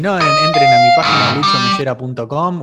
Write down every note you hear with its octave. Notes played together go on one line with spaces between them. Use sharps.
D#5
F5
C#2 G#2
G3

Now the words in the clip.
no, entren a mi página luchomellera.com